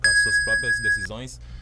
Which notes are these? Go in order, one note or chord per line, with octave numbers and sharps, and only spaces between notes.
G#6